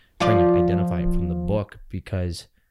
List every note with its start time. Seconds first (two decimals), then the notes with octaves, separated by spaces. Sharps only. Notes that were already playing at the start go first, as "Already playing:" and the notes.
0.20 F3 F4 D5